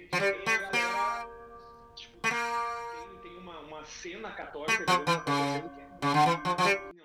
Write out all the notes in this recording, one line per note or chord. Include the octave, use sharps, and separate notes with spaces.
F3
G3
A3
A#3
A3
A#3
A3
F3
E3
C#3
C#3
D3
E3
F3
F3
G3